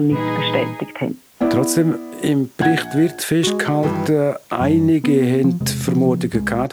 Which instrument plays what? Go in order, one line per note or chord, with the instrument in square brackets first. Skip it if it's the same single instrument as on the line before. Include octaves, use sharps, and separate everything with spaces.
[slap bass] A#2 E3 G3 [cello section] D#4 G#4 [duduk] B4
[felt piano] B3 E4 D5
A#1 F#5 G#6
[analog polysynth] G#3 F#4
[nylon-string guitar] G2 D#3 E3
[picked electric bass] F#2 F3 G3 D4
B3
F3
E1 C3 G#3
C#3 F3 A3 B3
C2 G#3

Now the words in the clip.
nicht bestätigt haben. Trotzdem, im Bericht wird festgehalten, einige haben Vermutungen gehabt,